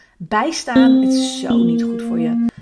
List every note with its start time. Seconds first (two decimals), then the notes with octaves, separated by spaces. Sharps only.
0.76 C4
1.50 A#3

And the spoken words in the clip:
bijstaan. Het is zo niet goed voor je